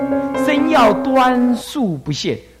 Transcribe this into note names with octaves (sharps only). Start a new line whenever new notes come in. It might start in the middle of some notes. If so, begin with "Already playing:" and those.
Already playing: C3 C#4 D4 C5 C#5
C#4 C#5
C4 C5
C4 C5
C4 C5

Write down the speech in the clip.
真要端肃不懈，